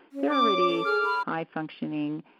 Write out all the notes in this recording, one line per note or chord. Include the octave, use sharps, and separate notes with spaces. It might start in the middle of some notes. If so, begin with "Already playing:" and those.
C#4
D6
A4
G#4 F6
B5